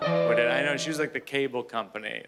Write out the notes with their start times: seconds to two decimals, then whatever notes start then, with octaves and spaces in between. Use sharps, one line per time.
0.02 E3 D5 D#5